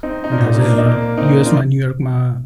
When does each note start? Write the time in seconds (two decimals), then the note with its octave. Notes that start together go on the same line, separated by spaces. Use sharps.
0.03 C4 D#4
0.24 D#4
0.31 D4 F4
0.49 D#4
0.60 A#3 D4
0.78 D#4
0.89 A#3 D4
1.17 C4 D#4
1.45 D4 F4